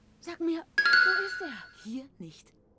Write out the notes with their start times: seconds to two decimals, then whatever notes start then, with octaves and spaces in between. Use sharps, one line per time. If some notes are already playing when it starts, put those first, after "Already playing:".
0.78 G#6
0.86 F6
0.93 F#6